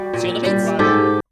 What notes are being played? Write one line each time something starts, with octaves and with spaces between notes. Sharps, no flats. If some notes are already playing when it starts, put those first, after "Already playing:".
Already playing: G3 F#4
A#2
G3
G#2 G4 A4